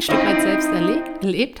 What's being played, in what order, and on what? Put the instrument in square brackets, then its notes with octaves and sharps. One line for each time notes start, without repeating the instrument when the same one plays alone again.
[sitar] C4 E4 D#5 [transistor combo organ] D#4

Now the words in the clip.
Stück weit selbst erlebt, erlebt